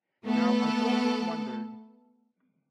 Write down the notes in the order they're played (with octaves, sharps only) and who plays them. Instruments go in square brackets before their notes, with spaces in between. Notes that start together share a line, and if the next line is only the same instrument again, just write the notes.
[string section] A3 B3 A4